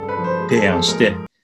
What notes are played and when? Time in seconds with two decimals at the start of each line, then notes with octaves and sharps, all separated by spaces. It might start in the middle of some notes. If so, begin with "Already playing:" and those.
Already playing: G2 C#3 A4
0.09 B4
0.17 F3
0.24 C5
0.40 G#3
0.49 G#4
0.56 A4
0.65 F3
0.72 A4
0.88 G#2 A#4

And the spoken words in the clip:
提案して、